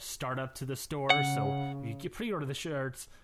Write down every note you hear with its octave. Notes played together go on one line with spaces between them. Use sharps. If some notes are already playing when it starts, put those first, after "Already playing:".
C#3 F#5